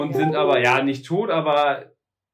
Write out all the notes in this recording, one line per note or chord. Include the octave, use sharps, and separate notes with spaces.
G4
G5
A#4
G4
F#4